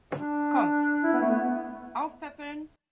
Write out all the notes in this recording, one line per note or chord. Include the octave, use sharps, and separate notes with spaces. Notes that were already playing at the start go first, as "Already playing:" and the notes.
D4
E4
B3
A3
B3